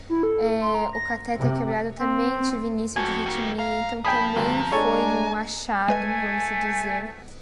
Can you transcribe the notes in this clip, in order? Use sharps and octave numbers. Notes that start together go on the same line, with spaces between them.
E4
A4
C6
A#5
A#6
C3
C4
F2 F#4 G#5
G3 A#3
F5 A#5
F3 G5 G#5 B5 D#6
D2 G2 A#5
G#3 D4 A4 C#5 G#5
G#3 A3 B4 D#5 G#5